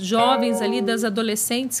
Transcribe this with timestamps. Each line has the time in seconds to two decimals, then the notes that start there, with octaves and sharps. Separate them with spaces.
0.18 A#3 C#5 F#5
0.61 G4